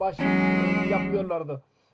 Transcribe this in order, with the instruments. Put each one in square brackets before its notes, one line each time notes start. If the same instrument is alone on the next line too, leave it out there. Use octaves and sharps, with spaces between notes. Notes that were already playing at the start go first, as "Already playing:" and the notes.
[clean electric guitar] E2 C#4 [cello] F#3 G#3